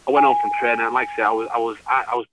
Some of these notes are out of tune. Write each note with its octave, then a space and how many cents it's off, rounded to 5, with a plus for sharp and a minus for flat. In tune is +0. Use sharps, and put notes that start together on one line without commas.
G#5 -10